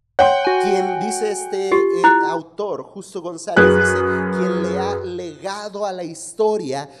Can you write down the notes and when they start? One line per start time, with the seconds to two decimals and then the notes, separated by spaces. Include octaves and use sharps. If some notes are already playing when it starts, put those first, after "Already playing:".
0.19 C#5 F#5 G5 C6
0.45 F#4 G#5
1.72 F4 G4
2.04 E4 A#5 F#6
3.56 F#2 G#4 B4 F#6